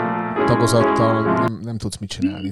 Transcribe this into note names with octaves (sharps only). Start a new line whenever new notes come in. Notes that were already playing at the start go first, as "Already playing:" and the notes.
Already playing: A#2 F3 A3
G#3 C#4 E4 G#4
G#3 C#4 E4 G#4
C3 F3 G#3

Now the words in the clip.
tagozattal nem, nem tudsz mit csinálni.